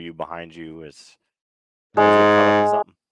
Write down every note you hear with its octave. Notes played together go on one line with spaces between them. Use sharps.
G#2 G#3